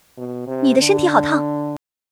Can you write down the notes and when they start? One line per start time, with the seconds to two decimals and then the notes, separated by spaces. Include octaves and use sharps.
0.18 B2
0.47 C3
0.78 D3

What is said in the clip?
你的身体好烫。